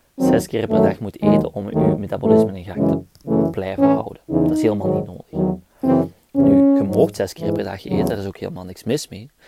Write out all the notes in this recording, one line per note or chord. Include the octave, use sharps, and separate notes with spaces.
D#2 D#3 F#3 C4
F#2 D#3 F#3 A3
D#2 D#3 F#3 G#3
D#2 D#3 F#3 A3
A2 E3 A3
F#2 C#3 E3 G#3
F#2 C#3 E3 A3
A2 E3 C#4
E2 C#3 E3 D#4
G#2 D#3 F#3
E2 D#3 F#3
F#2 C#3 E3 C4
E2 C3 E3 C#4
G#2 F#3
G#2 E3
E2 C#3 F#3